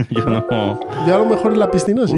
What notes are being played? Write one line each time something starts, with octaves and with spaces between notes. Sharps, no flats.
F4 A4
E5
F4
F#4 B4
D#4
A4 F#5
G#4
F#4 A5
F4
F#4 C5
E4 F4
F#4
G4 A#4
F#4
A#4
C5